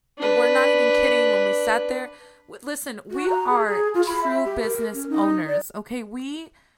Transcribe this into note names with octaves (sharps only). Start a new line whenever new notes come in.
D4 B4
F#4
A#5
G#4
G#4
F4
B5
E5
G4
A#4
C#4
D#4
D5